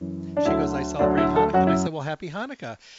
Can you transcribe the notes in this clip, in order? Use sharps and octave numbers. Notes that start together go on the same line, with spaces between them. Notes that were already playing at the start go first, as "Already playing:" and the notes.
Already playing: F#2 E3
D4
D2 D3 F#3 E4
D2 D3 F#3 D4
E4
A4
F#2 F#3 F#4
E4